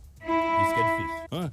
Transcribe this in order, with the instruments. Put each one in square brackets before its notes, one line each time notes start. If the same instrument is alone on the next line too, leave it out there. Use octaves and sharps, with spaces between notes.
[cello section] E4